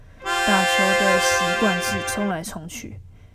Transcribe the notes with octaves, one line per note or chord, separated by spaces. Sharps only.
F4 G4 C5